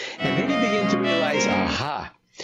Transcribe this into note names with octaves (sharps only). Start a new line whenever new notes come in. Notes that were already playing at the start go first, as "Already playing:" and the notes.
F#2 C#3 E3 G3 C4 E5 F#5
D#5 F5
B2 G#3 C#4
D5 E5
D3 G3 A#3 C#4 A#4 C5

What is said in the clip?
And then you begin to realize, aha,